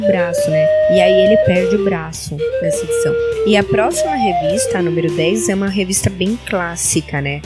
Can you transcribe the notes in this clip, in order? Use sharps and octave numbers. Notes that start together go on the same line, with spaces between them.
D5
A#4
C5
D5
D#5
C5
A#4
G4
A#4
C5
D5
A#4
A#4
A4
G4
G4
F4
D#5
G5
G5
F5
D5
C5
A#4
F4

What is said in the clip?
braço, né? E aí ele perde o braço nessa edição. E a próxima revista, a número 10, é uma revista bem clássica, né?